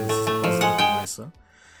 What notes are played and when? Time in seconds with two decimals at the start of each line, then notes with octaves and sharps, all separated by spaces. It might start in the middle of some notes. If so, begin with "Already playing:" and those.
Already playing: A2
0.09 A3
0.27 A3
0.44 F3
0.61 G#3 F#5
0.78 G#3 G5